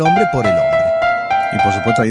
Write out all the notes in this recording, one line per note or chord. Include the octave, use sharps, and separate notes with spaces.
G5
F5
E5
E5
F5
G5
G5
F5